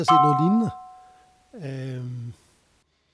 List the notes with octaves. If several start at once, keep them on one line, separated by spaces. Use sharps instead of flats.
F#5 C6 D6 E6